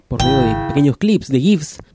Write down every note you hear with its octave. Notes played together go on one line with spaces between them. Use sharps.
G#1 C#3 E4 G5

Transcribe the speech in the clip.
Por medio de pequeños clips, de GIFs.